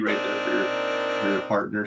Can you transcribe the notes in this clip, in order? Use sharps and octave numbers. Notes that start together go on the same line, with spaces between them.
A#2 C4 D4 D#4 A#4